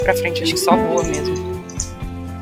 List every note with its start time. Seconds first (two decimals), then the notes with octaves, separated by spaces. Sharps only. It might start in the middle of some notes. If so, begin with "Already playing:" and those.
Already playing: B4
0.42 E4
0.51 F#4
0.61 G4
0.71 A3 A4
0.89 G4
1.07 F#4
1.25 F#4